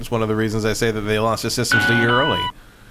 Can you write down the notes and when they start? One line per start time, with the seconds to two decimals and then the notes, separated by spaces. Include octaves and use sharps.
1.72 B2 C#4 F#6
2.10 B5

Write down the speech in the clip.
It's one of the reasons I say that they launched the systems a year early.